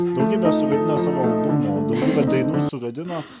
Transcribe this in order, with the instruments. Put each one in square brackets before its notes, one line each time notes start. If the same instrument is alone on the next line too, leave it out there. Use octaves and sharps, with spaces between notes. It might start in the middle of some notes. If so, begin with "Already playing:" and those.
Already playing: [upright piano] F3
A3
D#4
A4
F3
A3
D3
A3
C4
D#4
D3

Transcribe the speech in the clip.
daugybę sugadino savo albumų, daugybę dainų sugadino,